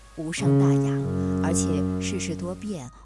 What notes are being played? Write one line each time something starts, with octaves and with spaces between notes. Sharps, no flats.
C#3
F#2